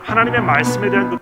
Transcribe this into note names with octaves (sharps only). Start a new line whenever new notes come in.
B1
B2
B1
B3
B3
B3
B2